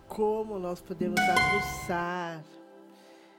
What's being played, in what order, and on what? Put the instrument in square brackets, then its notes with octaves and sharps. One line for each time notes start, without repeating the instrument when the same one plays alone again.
[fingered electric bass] G#3
[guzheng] F#5
[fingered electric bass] G#1 C#2 [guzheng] C6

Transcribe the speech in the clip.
como nós podemos aguçar,